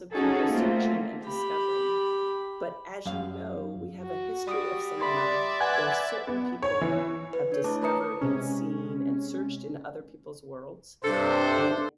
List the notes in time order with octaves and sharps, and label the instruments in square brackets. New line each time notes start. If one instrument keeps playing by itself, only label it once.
[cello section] C#4 D#4 F#4 G#4 A4
A3 A#3 C4 F4
[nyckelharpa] G4 B5
[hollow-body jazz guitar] F#2 F5
[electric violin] F#4
[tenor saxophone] G3 [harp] D#6 D7
[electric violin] D5 E5 [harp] B5 C6 A6
[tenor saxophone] B4 [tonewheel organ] F#5 G#5
[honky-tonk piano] B3
C#5
E3
[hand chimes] B4
D4 C#5
A3 E4 A5 D6
E4 B4 A#5 D#6 C#7
[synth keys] C3 G#3 C#4
[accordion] G2 C3 [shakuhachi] D4 [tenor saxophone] A4 [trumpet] C5